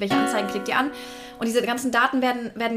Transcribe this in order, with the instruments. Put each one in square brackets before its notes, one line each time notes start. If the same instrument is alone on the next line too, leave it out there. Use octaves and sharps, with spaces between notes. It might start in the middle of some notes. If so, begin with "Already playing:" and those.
[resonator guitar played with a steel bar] B3 C#4 F#4